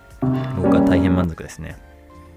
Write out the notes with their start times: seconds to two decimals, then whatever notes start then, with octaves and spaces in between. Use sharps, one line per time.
0.22 C3
0.64 G3 A#3 C#4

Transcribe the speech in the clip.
僕は大変満足ですね。